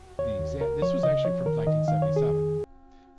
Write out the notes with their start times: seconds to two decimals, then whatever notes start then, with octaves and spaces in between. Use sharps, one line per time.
0.19 D#2 C#5
0.40 D#2
0.61 C#2 A#4
0.82 F3 C#5
1.03 C#3 D#5
1.25 F3 C#5
1.46 D#3 A#4
1.67 D#3 D#5
1.88 D#3 F5
2.02 C#5
2.10 D#3
2.16 G#4
2.30 F2